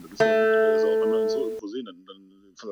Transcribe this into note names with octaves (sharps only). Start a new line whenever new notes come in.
A3